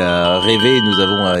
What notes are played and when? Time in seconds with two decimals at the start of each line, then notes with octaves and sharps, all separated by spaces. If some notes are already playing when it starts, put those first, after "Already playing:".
Already playing: B5 D6
0.09 G7
0.25 A5 F#7
0.43 G7
0.59 G6 F#7
0.76 F#7
0.93 E6 G7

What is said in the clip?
euh, rêver. Nous avons euh,